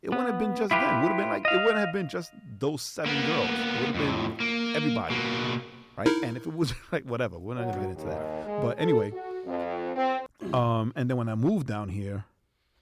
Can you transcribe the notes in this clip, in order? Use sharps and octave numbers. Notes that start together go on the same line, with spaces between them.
B3
E4 F4 G4 B4
D#5 F5
A#3 B3
F2 A2
A#3
B2 A#3
D#4 E4 A#4
F#3
D#2
G#3
A4
F#4
F2
C4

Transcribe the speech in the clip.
It wouldn't have been just them. It would have been like it wouldn't have been just those seven girls. It would have been everybody. Right? And if it was like whatever, we're not gonna Right, get into that. right. But anyway, um, and then when I moved down here,